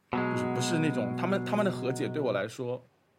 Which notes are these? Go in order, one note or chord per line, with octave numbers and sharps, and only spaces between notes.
B2 F#3 G#3